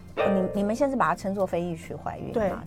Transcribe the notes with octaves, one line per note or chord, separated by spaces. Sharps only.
A4 A#4 C5 D5 D#5 G5